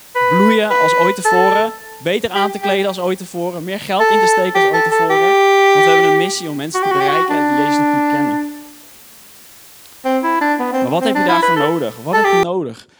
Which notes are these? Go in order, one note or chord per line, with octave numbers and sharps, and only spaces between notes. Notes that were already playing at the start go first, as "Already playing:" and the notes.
B4
B4
A4
G4
G4
A4
G4
A4
A4
G4
F#4
G4
F#4
G4
F#4
D4
C4
E4
D4
B3
C4
C4
D4
E4
B4
A4
A4
G4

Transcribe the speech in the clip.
bloeien als ooit tevoren. Beter aan te kleden als ooit tevoren. Meer geld in te steken als ooit tevoren. Want we hebben een missie om mensen te bereiken die Jezus nog niet kennen. Maar wat heb je daarvoor nodig? Wat heb je nodig?